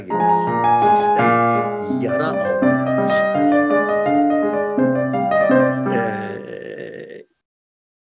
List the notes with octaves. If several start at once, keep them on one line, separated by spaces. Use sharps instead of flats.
F3 G#3 A#5
G#5
A#5
A#2 A#5
G#5
G#3 G#5
G#5
A#2 F5
G#3
C3
D5
G3
D5
C5
C3 D5
D#5
G3
D#5
D3 F5
D5
G#3 D5
D#5
D3 F5
D#5
G#3
D5
C3 C5
D5
G3 F5
D#5
D5
C3 C5
D5
G3